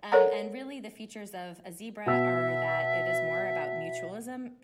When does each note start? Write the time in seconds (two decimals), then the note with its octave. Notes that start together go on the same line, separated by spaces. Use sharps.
0.12 A4 A#4 C#5 D5 F#5 A#5
2.06 B2 E5 E6